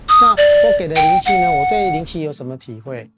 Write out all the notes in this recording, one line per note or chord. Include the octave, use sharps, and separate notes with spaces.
D#6
D5
G5
F#5